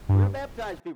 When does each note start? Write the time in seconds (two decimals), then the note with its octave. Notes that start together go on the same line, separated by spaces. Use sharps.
0.09 G2